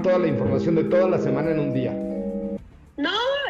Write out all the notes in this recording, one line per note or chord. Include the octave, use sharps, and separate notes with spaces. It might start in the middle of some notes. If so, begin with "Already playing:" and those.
Already playing: G#3 B3 E4
G#3 A#4 C#5
G#4 B4
G#3
G4 A#4
E4 G4
E4 G#4
E4 G4 A#4
G#4 B4
E4
B4 D#5
G3
G3
C#4
G3
G#3 A#4 C#5
D#4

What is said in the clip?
toda la información de toda la semana en un día. No,